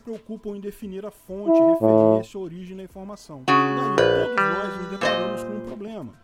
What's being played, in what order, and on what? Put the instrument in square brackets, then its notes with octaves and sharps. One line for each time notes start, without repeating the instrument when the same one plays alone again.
[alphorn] E4
A2
[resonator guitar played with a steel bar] C#3 F#4
[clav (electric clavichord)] A#1 [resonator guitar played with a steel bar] B4
[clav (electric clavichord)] G3
[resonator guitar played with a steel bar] A#2 C5 D#5